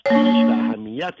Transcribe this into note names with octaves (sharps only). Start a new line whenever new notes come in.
A#3 D4 C#5